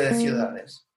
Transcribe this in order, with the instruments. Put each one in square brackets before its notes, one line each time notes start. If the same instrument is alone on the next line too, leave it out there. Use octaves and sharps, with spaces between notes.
[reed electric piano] A#3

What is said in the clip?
de ciudades?